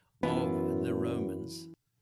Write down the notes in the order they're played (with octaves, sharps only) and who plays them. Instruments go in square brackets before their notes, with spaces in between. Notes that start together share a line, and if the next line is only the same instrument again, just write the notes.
[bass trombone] F#2 [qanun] E3 F4 [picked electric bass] B3